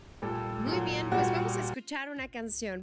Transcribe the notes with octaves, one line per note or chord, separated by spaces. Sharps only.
A#2 G3 A4
A#2 F#3
A#2 G3 F#4